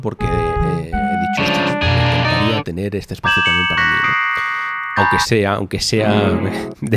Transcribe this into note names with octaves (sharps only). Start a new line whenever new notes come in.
D#1 A1 G#4
C#3 E3
G3 G#3 F#5
C#3 F3 D4
F2 B2 A#3 G#4
D3 D#4 D5
A#5 D6 G6 G#6 E7 F#7
C#7 F#7
C#6 F#6 A#6 B6
D#6 C7 D7
G#5 A#5 B5 C#6 G6 A6
A2 C3 F#3 G#3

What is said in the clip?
Porque eh, he dicho, hostias, me encantaría tener este espacio también para mí, ¿no? Aunque sea, aunque sea de